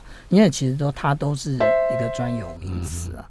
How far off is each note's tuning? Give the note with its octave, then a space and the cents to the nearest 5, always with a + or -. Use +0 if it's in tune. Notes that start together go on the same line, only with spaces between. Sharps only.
C5 +0 E5 +0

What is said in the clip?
嗯、因为其实都它都是一个专有名词啊。